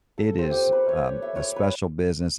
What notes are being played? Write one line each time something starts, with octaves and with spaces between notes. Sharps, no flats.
A4
C4
G4
B4
C#5
E5
C#5
B4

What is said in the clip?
it is um, a special business.